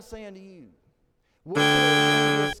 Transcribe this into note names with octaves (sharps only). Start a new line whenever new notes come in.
D3 G5 G#6